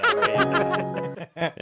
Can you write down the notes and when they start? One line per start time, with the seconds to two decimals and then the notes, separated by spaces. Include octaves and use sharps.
0.09 G#4 C#5
0.17 B4 D#5
0.34 C#2 C#3 F#3 D#5 G#5
0.94 B4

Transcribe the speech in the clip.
mitään.